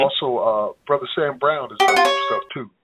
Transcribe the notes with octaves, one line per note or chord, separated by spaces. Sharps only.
G4
F#5
F4
C#5